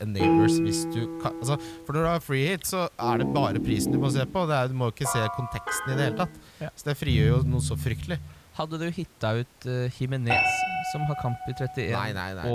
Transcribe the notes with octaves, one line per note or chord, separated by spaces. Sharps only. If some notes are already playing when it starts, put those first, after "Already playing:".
E3 D#7
A#2
C#2
G2
D#1
C2
E1
G1
F5 B5 C#6 D6 F6
C6 D#6 F#6 G6 B6
D#3 A3
E2 D3 E3 B3
F#5 E7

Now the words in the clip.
enablers hvis du kan altså, For når du har free hit, så er det bare prisen du må se på. Det er, du må ikke se konteksten i det hele tatt. Ja. Så det frigjør jo noe så fryktelig. Hadde du hitta ut uh, Jimenez, som har kamp i 31, Nei, nei, nei, nei.